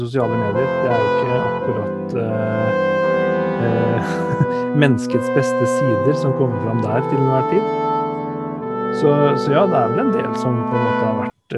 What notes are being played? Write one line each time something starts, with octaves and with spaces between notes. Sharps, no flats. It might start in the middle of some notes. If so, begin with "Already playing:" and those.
F2 C3 F3 A3 B4
C5
B4
B4
G2 E3 G3 B3 C5
C5
F2 E3 G3 B3
B4
B2 B3
C5
C3 E3 B3
B4
A4
E2 D3 A3
B2 G3 B3 A4
B2 A3
B4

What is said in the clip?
sosiale medier. Det er jo ikke akkurat uh, eh, menneskets beste sider som kommer fram der til enhver tid. Så, så ja, det er vel en del som på en måte har vært